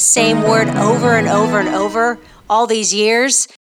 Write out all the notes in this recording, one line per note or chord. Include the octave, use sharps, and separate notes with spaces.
D#3 G#3 D#4 D#5
C#3 E3 B3 E4
C#3 E3 G#3 C#4 E4
A2 E3 B3 G#5
E3 B3 E4 A5
D#4 B5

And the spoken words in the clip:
same word over and over and over all these years